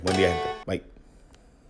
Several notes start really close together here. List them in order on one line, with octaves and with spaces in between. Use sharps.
G4 F#4 A3